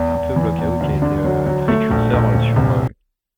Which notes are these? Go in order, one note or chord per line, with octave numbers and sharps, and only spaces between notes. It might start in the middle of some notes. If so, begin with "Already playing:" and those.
Already playing: E2
E2
E3
E2
D2
D3
F#3
F#3
A3
A#1
A#1
A#1
C2